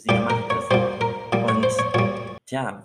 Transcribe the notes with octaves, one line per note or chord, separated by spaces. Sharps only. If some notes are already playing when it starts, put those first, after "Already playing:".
A#2 G3 G4
A#4
C#5
A#2 G3 C5
A#4
A#2 G3
C#5
C5
C#5
A#2 G3 C#5